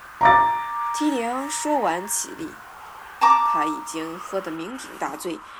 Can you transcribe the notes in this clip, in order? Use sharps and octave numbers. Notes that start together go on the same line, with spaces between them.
A#5 D6 A6
A5 A#5 D6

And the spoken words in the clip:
提里昂说完，起立。他已经喝得酩酊大醉，